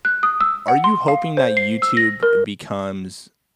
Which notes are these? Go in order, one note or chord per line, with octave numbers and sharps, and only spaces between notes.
F#6
D#6
E6
F#5
C6
F5
C5
C7
E6
A#6
A#4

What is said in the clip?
are you hoping that YouTube becomes